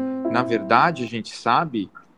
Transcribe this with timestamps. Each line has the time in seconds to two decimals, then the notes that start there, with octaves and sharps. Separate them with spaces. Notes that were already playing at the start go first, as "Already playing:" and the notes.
Already playing: C4
0.25 E4